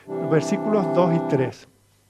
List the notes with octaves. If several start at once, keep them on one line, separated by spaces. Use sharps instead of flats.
C3 E3 G3 D4